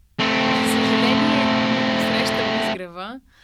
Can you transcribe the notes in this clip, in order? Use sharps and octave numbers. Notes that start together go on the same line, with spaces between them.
A3 C4